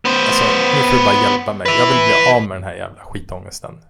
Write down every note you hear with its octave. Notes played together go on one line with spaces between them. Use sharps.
B3 C5
B4 E5